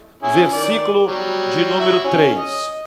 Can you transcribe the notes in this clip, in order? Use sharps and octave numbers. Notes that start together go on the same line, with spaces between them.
C#4 E4 G#4
D#3 D5
F#3 G3
E4 F#4 E5
C#4
D#5